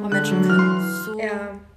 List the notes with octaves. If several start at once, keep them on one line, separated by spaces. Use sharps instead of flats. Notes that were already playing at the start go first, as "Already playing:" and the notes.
Already playing: G#3
D3 F#6
F#3
E3 F6
C6